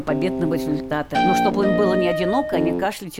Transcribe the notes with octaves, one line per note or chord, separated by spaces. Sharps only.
C3
A#1 G5
D#5
F2